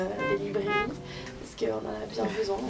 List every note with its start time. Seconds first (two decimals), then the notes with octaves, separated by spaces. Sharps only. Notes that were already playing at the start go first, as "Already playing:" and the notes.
0.18 G#1 G2 D3 F3 C5
0.68 C#2 C#3 F#3 B3 G#4
1.17 B2 G3 C4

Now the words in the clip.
des librairies qu'on en a bien besoin.